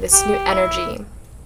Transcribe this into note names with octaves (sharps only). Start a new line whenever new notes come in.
G4
E4